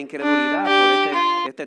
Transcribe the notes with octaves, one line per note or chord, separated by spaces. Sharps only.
D4
G4
F4